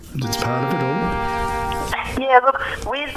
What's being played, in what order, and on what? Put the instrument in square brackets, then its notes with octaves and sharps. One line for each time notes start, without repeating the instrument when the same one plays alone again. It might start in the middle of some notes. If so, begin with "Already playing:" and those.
[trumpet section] A#3 G4